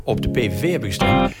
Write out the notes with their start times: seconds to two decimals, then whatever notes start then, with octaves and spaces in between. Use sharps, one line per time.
0.10 C#3 F3 G#3
1.01 F1 G3 C4 F4